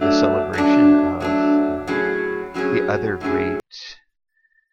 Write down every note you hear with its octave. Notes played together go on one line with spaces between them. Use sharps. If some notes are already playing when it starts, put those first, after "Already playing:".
Already playing: F#3 A3 D4
F#3 A3 D4
F#3 A3 D4
A2 F#3 C#4 G#4
A2 F#3 C#4 G#4
A2 F#3 C#4 G#4